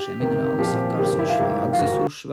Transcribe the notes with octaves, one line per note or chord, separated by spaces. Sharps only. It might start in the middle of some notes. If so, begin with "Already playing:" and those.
Already playing: G4
E2 C3 D#3
A#2 F3 G4
G2 D#3 G4
E4
F4
G#2 D#3 G4
F4
G#2 D#3 F#4